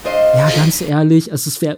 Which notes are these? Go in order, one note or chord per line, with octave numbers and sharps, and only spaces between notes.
G#3 D4 C5 D#5 F5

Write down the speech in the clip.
ja, ganz ehrlich, es ist,